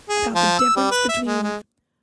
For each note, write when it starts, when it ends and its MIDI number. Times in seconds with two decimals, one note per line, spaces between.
0.09 0.26 68
0.35 0.57 53
0.59 0.75 88
0.76 0.87 55
0.91 1.04 71
1.09 1.19 76
1.25 1.41 56
1.43 1.56 56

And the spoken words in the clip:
about the difference between